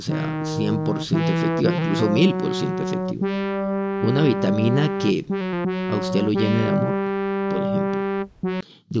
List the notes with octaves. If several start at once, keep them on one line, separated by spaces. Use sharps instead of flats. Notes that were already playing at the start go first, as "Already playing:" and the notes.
D#3
E3
F3
D#3
E3
F3
F#3
G3
G3
F#3
F3
F#3
G3
F#3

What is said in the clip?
sea, 100% efectiva, incluso 1000% efectiva. Una vitamina que a usted lo llene de amor, por ejemplo. De